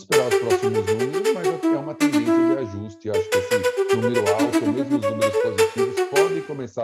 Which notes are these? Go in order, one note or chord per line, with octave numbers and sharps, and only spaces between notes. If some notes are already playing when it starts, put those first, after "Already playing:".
A4
G4
F#4
G4
A4
A4
G4
G4
A4
F#4
E4
D4
D4
E4
A4
B4
B4
B4
G4
G4
B4
B4
A4
D4
E4
D4
C#4
D4
C#5
C#5
A4
B4
A4
G4
F#4
G4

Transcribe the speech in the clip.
esperar os próximos números, mas é uma tendência de ajuste. Acho que esse número alto, ou mesmo os números positivos, podem começar